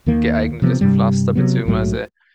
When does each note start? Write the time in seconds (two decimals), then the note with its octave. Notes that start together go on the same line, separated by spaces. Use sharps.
0.06 D#2 D#3 A#3
0.62 C3 F3 A#3 B3
0.81 G2 C3 G3
1.35 C3 F#3 B3
1.65 A#1 G#2 F#3 A3